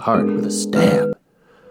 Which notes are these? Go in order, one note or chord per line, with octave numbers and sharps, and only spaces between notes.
G#3 B3 D4 G4 A4 A#4
D#3 G#3 B3 B4
B4